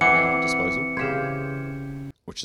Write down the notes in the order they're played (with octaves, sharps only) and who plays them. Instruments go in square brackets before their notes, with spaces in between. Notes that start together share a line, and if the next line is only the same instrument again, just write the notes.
[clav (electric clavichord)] E3 [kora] C4 [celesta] F#5 D6 C7 [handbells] C#7
[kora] C#3 G4 C5 [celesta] G#6 E7